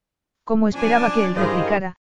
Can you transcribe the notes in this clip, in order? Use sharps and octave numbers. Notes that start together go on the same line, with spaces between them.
F3 C#4 D4 D5 G#5
G2 E4 F4 G4 G#4 A#4 C5 D#5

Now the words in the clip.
Como esperaba que él replicara,